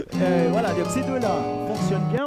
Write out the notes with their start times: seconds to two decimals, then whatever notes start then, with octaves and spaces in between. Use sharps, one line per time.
0.12 F2 F3 B3 F4
0.26 F#4
0.39 G#4
0.53 B4
0.67 G#2 F3 G#3 D5
0.85 D#5
1.03 F#5
1.21 A#2 G#3 B3 D4
1.75 D#2 D#3 F#3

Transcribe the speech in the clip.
Euh, voilà, donc ces deux-là fonctionnent bien.